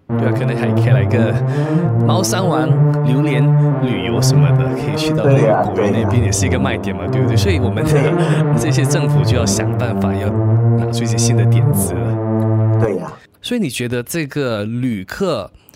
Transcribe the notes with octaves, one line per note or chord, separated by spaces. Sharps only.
A#2
A2
C3
A#2
A2
A#2
C3
G2
A2
A#2
C3
C3
D3
D#3
F3
A#2
A#2
A2
A2
A#2
D#3
D#3
D#3
C3
D3
C3
A#2
C3
D3
C3
C3
A#2
D3
D#3
D#3
C3
D3
A#2
G2
A2
G2
A2
G2
A#2
F2
G2
F2
G2
F2
G2
F2
G2
G2
C3
A#2
G2
F2
G2
D#3
D3
D#3
F3
D#3
D3
D#3
D3
A#2
C3
C3
D3
D3
D3
A2
F2
G2
A2
A#2
G2
A2
A#2
D3
G2
F2
A#2
A2